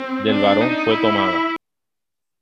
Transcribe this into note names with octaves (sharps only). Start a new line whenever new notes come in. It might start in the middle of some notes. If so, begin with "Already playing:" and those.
Already playing: C4
D4
D#4
E4